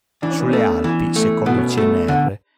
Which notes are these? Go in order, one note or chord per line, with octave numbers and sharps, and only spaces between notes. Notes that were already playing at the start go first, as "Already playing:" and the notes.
E3 D4
C#4
B3
A3 C#4
E3
A3
B2 B3
C#4
B3
A3
D3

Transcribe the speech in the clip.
Sulle Alpi, secondo il CNR,